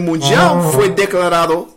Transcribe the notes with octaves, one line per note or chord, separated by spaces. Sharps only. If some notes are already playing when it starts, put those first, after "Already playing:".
C#3
F3
F3
D#3
C3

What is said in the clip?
mundial, foi declarado